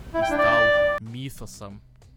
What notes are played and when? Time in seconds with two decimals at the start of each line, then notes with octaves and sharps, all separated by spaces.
0.14 E4
0.22 G5
0.30 D4
0.38 D5